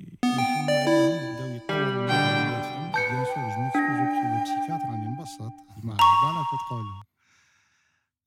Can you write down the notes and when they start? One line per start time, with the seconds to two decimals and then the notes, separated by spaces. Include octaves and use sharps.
0.23 B3
0.38 G5
0.68 D5
0.87 E4
1.69 G3
2.08 B2 D3 G5
2.94 B4 A5 G6 C#7
3.28 G5
3.75 D4 A#6
5.99 A#5 C#6